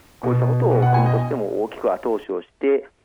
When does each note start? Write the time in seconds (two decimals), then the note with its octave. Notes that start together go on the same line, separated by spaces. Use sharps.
0.23 B2
0.71 B2
0.82 F#5
0.94 G#5
1.06 D#5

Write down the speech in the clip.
こうしたことを国としても大きく後押しをして